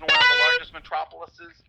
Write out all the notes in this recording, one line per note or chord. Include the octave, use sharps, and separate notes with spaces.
C#5
A#5
B4